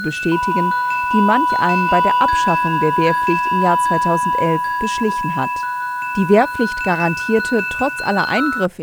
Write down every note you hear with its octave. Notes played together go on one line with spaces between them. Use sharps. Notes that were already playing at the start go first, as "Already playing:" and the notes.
Already playing: F#6
E7
B5
B5
F#6
E7
B5
B5
F#6
E7
B5
B5
G#6
E7
B5
B5
G#6
E7
B5
B5
G#6
E7
B5
B5
G#6
E7
B5
E7
E7
F#6
F#6
E7
E7
F#6
F#6
E7
E7
F#6
F#6
E7
E7
F#6
F#6
E6